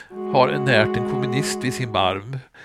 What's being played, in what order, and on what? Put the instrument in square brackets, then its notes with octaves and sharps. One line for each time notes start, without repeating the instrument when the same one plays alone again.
[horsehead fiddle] G#3 F#4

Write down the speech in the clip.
har närt en kommunist vid sin barm